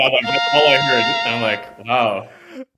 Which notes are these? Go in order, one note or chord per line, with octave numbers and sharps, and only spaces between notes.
F5 A#5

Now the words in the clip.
was like, that's all I heard. And I'm like, wow.